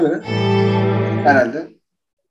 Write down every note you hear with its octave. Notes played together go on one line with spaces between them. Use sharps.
A2 E3 G3 A4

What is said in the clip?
göre. Herhalde.